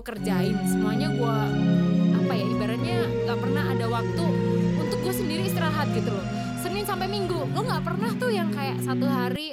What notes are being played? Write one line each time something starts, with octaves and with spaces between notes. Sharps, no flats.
C#3 F#3 F#5 F#6
C#3 G#3
C#3 F3 G#3 D#5 D#6
B2 F#3 C#5 C#6
A#2 G#3 A#4 A#5
A#2 F#3
A#2 F3 G#3
B2 G#3 B4 B5
A#2 F3 G#3 D#5 D#6
F5 F6
B2 G#3 F5 F6
B2 G#3
C#3 F#3
B2 G#3
B2 F#3